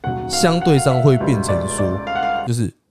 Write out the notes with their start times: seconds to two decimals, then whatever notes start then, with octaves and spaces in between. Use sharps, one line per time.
0.04 D#2 C#3 F#3 F#5
0.33 F5
0.61 F#5
0.76 F5
0.91 E5
1.20 C#2 B2 G3
1.48 D5
1.78 D5
2.07 F5
2.16 F#5
2.23 F5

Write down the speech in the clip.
相对上会变成说，就是